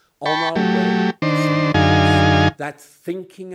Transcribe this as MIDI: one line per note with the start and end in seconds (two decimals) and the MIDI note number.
0.26 0.49 79
0.26 0.49 81
0.26 0.49 83
0.26 0.49 85
0.56 1.10 54
0.56 1.10 57
0.56 1.10 67
1.22 1.72 51
1.22 1.72 62
1.22 1.72 72
1.74 2.48 42
1.74 2.48 50
1.74 2.48 63
1.74 2.48 68
1.74 2.48 77
1.74 2.48 80